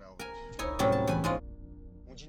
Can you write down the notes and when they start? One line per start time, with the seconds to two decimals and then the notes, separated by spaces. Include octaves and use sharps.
0.19 A#4 G#5
0.59 D#4 E4 C#5 G#5
0.79 A2 C3 F#3 G3 C#4
0.92 A5
1.07 E2 G#5 B5
1.24 G#2 G#3 C#4 F4